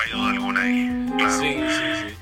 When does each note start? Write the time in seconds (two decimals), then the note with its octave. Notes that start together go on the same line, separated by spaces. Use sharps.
0.11 G3 B3
0.58 B3
1.08 C4 G#4
1.56 D#4 E5